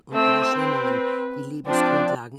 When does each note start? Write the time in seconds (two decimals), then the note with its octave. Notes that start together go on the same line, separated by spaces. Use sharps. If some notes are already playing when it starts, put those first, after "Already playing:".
0.14 A3 C4 E6
0.56 B4
1.67 F3 C4 D4 D5